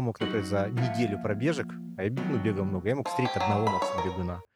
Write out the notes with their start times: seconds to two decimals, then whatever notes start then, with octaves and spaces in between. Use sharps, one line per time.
0.21 F#3 D#4 F#4
0.77 F3 A#3 F4 E5 F#5
2.17 D#2 B2 F#3
3.06 F3
3.25 G4
3.40 F#3
3.67 B5
3.82 C#5
3.98 A#4